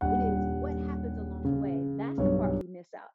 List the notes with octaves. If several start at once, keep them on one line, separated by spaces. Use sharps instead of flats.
D#1 G3 D4 F#5
C#3
B1 G2 C#5